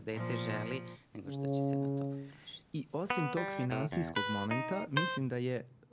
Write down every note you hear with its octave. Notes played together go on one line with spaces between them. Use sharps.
A#2 F3
C#3
B3
G3
A2
E2
B4
D#4
C5